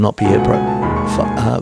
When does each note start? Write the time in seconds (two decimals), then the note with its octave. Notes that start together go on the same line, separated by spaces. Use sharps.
0.19 F#5
0.24 C#2 B2 F#3 A3 G#5
0.39 F#5
0.53 G#5
0.67 A5
0.82 E1 D#2 D#3 G#3 B5
0.96 C#6
1.10 A5
1.25 G#5